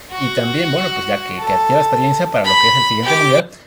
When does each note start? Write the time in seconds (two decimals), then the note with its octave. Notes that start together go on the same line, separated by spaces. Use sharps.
0.11 F#4
1.38 A4
2.44 B5
3.02 G4 D6